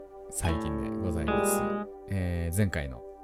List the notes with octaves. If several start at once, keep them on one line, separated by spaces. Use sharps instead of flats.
A2 A3 G#5
A#2 G3 G#3 G#4